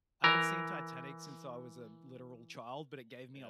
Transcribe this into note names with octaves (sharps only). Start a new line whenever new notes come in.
E3 A#4 A#5